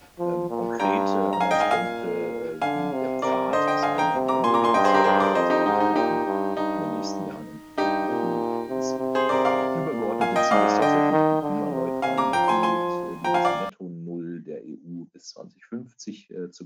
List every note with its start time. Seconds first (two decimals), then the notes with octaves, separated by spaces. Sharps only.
0.19 F3
0.50 A#2
0.79 G2 G5 A#5
1.33 A#5
1.40 G#2 F5 G#5
1.51 D#5 G5
1.60 F5 G#5
1.71 A#2 F5 G#5
2.62 D3 F5 G#5
2.93 C3
3.22 C3 A#4 D5
3.52 D3 C5 D#5
3.68 D#5 G5
3.83 F5 G#5
3.98 G5 A#5
4.14 C3
4.28 A#5 D6
4.44 A#2 G#5 C6
4.54 A#5 D6
4.64 G#5 C6
4.74 G2 D#5 G5
4.84 G#4 C5
4.94 G4 A#4
5.04 G2 G#4 C5
5.20 A#4 D5
5.35 F2 C5 D#5
5.50 D#4 G4
5.66 G#2 D#4
5.80 D#4
5.95 A#2 D#4 G4
6.26 G2
6.56 G2 D#4
7.78 G2 D#4 G4
8.09 A#2
8.69 C3
8.99 C3
9.15 G#4 C5
9.29 C3 A#4 D5
9.45 D5 F5
9.91 A#2
10.21 F5 G#5
10.36 D#5 G5
10.51 G#2 D5 F5
10.82 D3 D#5 G5
11.12 D#3
11.42 D3
11.72 C3
12.02 C3 F5 G#5
12.18 A#5 D6
12.33 F3 G5 A#5
12.48 G#5 C6
12.63 G#5 C6
13.24 F3 G5 A#5
13.34 F5 G#5
13.45 D5 F5